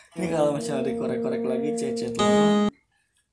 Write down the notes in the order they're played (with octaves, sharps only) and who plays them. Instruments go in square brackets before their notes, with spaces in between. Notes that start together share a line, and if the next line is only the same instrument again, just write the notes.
[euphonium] E3
A#3
[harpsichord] G#3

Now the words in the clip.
Ini kalau misalnya dikorek-korek lagi cecet lama.